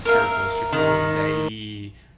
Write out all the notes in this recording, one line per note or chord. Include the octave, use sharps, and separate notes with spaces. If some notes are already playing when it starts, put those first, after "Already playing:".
A#4 E5 F5
D#3